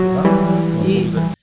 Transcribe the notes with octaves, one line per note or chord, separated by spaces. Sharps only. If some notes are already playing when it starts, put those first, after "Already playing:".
Already playing: F#3
E3 G3
E3